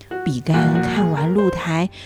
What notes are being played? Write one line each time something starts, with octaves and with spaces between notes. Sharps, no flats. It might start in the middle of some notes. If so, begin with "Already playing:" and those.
F#4
C2 A#2 F3 A#3 F#4
F#4
G#4
A#4
C5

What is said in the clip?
比干看完露台，